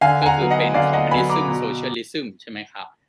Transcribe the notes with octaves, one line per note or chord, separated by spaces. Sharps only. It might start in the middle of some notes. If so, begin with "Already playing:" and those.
D3 F5 G#5
G#5
F#5 A#5
F#3 B3
D#5 F#5
D3 D5 F5
D#5 F#5
F#3 B3 G#5 B5
A#5 D6
B2